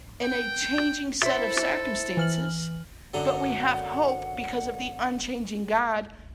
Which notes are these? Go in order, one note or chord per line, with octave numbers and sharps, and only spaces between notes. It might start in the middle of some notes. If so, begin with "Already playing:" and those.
G5
E4 A4 C5
E3 F6 F#7
F#2 D3 F#3 F#5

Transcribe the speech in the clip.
in a changing set of circumstances, but we have hope because of the unchanging God